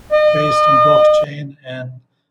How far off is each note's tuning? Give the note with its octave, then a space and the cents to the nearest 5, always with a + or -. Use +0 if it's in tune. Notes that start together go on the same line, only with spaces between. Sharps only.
D#5 -40